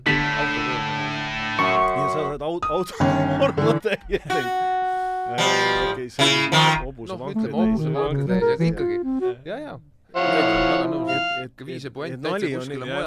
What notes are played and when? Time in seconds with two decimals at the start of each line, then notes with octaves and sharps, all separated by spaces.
0.06 A2 D3 A3 B6 F#7
1.59 F#2 C#6
2.62 D#6
3.00 G1 D#3 C#4
3.57 D3 E3
4.30 F#4
5.38 F3 G3
6.19 C#3 E4
6.52 D#3 F3
7.35 A3
7.49 A3
7.78 D#3
7.95 G#4
8.09 C#3
8.28 F#3
8.41 A#4
8.59 E3
8.76 F4
9.04 C4
9.21 F#4
10.16 F3 E4 C#5 F5 F#5
11.09 F5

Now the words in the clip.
-hmm. autokoorma täis. ja sa saad aut-, autokoorma täie neid äh,. okei okay,, see oli siis hobuse noh, ütleme hobuse vankri täis, aga ikkagi, ja, ja mina et, olen väga nõus, et, et, et viis see puent täitsa kuskile mujale.